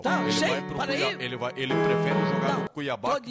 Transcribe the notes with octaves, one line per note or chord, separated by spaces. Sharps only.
D3 F#3
E3 G#3
F#3 A3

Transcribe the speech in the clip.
Tá, ele sei, vai pro Cuiabá, ele vai, ele prefere jogar não, no Cuiabá que